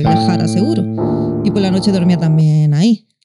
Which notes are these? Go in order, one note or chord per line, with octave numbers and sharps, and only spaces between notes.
A2 G5
A#1 D#2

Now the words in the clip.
Claro. viajara seguro. Y por la noche dormía también ahí.